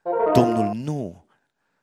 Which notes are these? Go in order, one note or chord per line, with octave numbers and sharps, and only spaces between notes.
F3
A#4
A3
D#4
F4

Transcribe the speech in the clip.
Domnul nu